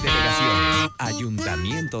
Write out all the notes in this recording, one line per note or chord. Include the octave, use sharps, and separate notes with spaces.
D#3